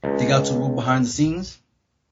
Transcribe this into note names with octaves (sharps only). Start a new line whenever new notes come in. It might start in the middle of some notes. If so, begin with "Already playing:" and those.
C#2